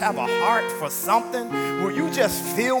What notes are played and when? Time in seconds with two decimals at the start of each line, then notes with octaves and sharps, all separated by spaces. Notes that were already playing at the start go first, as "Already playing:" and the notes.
Already playing: F#3
0.09 A#3
0.25 A#4
0.56 C5
1.03 F4
1.50 C#3 G#4
1.96 F3
2.44 F4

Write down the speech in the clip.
have a heart for something? Will you just feel